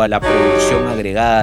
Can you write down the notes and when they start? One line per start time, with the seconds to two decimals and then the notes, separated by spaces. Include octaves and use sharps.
0.23 F#3 A3 D#4 G4 C#5